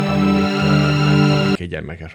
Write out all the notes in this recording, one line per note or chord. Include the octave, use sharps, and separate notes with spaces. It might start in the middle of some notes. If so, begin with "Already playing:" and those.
Already playing: D3 G3 E6
F6